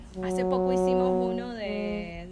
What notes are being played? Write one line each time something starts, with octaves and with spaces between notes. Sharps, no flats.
F#3
G#3